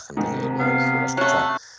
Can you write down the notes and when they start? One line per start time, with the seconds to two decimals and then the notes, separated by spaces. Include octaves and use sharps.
0.17 G#2 C3 D#3
0.60 B3 F5
1.17 F#3 A3 C#4 F#5